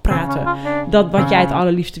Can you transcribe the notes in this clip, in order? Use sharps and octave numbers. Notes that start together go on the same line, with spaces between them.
C#3 C4
C#4
F4
D4
C#3 C4
G#3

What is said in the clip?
praten. Dat wat jij het allerliefste